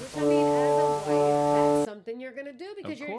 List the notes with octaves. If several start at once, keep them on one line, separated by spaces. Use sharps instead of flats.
D3
D3